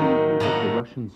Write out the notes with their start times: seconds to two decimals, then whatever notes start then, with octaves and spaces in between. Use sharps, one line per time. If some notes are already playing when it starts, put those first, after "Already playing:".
Already playing: A2 D#3 F#3 A#3 D#4 F#4
0.40 A2 F#3 A#3 D#4 F#4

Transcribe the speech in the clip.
do you think of the Russians